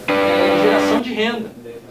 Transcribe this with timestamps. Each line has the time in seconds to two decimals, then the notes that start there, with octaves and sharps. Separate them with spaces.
0.09 D4 B4